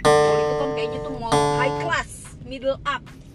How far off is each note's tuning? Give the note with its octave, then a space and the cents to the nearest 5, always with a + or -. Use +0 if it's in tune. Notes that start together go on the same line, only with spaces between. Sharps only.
D3 +25
D3 -20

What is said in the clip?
mall itu kan kayaknya tuh mall high class middle up